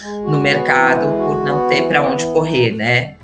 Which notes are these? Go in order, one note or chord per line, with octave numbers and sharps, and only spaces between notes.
G#3
F#4
B3
E3
G#3
F#4
B3
E3
B3
E3
D#4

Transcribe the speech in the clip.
no mercado por não ter para onde correr, né?